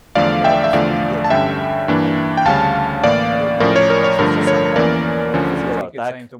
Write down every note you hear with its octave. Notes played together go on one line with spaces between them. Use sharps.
E2 D3 F3 A3 D5 F5
E5 G5
E5
E2 D3 F3 A3 D5 F5
A5
G2 D3 G3 C#4 E5 G5
G2 E3 A#3 D4
G5
D2 C#3 G3 C#4 F5 A5
A2 E3 A#3 D5 F5
A2 F3 C#4 A#4 D5
C#5
A#4
C#5
G2 D3 F3 A3 A#4
C#5
E2 E3 A#3 C#4 A#4 D5
D2 D3 F3 C#4